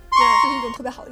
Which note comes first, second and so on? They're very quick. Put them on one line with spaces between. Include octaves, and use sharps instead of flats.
C6 C#6 A#5